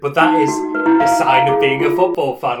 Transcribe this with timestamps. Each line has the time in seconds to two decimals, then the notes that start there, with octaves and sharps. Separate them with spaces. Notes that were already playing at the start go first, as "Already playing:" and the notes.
0.21 D#4
0.48 F#4
0.75 B4
0.86 E4
1.00 F5
1.27 A#5
1.48 G#4
1.80 F4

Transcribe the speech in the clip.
But that is the sign of being a football fan.